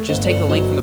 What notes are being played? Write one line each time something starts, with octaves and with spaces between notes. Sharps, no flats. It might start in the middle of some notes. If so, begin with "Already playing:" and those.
Already playing: A3
G1 C5 D#5
D5
G1 A4 C5
F#3 C5 D#5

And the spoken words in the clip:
Just take the link from the